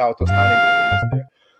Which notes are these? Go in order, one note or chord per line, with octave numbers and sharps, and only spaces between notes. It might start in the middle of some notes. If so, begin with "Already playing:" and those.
F2
G2 F5
G2
A#2
C3